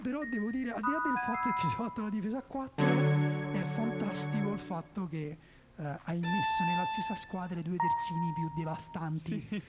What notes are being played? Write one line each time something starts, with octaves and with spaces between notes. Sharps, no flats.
A#6
B5 D#6 F#6
F#5 B5 G#6 D#7
B5 E6 C7
D3 F#3 G#6 C#7
A5
A#5